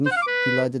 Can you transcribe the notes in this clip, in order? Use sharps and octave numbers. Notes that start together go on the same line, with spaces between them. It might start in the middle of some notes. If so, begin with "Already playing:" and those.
C5
F#5
F5
D6
B4